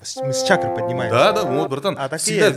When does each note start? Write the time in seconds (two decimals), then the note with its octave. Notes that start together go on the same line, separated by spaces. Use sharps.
0.17 C4
0.49 F3
0.80 F3
1.13 F4
1.44 G3